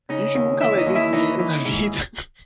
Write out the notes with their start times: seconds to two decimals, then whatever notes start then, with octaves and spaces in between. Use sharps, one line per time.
0.09 C#3 D#4 D#5
0.35 D#2
0.60 E3 E4 E5
0.77 D#4 D#5
0.86 D#2
0.95 E4 E5
1.13 E3 D#4 D#5
1.39 E3
1.65 G#2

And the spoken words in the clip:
a gente nunca vai ver esse dinheiro na vida.